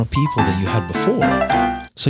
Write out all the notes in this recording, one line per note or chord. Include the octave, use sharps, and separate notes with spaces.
C6
B5
E2 C3 E3 A5
C3 F3 C4
D3 A3 E4
C2 C3 G3 F5
D5
E5
C2 B2 B3 F4 G5